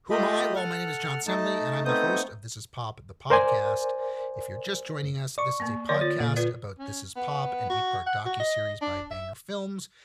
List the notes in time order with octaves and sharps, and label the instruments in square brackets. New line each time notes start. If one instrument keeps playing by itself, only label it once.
[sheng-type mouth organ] A3 F4 G4 D#5 B5
A4 F#5 F6
A3 D#4 A5
A3 B3 C4 D#4 D#6 G6
[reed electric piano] A#4 C5 D5 G#5
[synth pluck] D5 C#6
[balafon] A#3 B3
[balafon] D3 A#4 C#5 [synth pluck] D5
[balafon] F4 C#5 [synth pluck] A6
[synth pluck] A#2 [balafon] A4
[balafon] F4 B4 D5
[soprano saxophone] C#4
B3
F#4
F#5
F#4
D#5
D4
E5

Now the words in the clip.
Who am I? Well, my name is John Semley, and I'm the host of This Is Pop, the podcast. If you're just joining us, this is a podcast about This Is Pop, an eight-part docu-series by Banger Films,